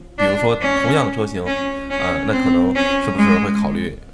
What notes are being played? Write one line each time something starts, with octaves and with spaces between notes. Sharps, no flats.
D4
C#4
C#4
C#4
C4
C#4
G#3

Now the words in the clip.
比如说同样的车型，呃，那可能是不是会考虑，